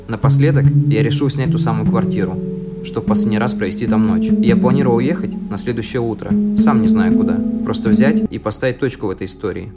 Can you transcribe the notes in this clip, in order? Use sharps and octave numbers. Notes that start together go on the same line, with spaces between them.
C#3
C#3
D3
E3
F#3
G#3
A3
A3
G#3
F#3
F#3
G#3
A3
A3
B3
G#3
A3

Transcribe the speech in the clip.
Напоследок я решил снять ту самую квартиру, чтобы последний раз провести там ночь. я планировал уехать на следующее утро, сам не знаю куда. Просто взять и поставить точку в этой истории.